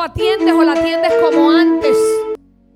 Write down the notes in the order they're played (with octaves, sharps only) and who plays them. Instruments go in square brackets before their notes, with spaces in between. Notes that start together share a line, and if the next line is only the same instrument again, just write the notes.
[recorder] A4
E4
E5
A#4
E4
A4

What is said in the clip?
atiendes o la atiendes como antes.